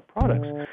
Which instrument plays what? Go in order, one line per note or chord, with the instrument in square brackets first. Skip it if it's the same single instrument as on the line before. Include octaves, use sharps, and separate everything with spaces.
[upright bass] B2 [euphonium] D3